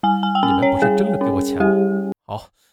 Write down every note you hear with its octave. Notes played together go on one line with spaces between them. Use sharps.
G3 G#5
G#5
G5
C#4 G#5
C#5
G3 G#4
C#4
G3 G4